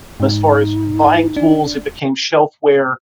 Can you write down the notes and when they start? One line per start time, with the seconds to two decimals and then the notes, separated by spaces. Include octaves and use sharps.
0.20 G#2 D#4
1.36 D4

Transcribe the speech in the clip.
as far as buying tools it became shelfware